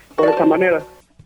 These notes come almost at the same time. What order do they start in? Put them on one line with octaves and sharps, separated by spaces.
F#4 D5 A5 A#4 C5